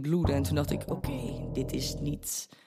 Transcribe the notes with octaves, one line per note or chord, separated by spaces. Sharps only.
F2 G#2 C3 D#3
G1 G2
C#3 F#3
E1 B2 D3 D#3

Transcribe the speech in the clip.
bloeden. En toen dacht ik, oké, okay, dit is niet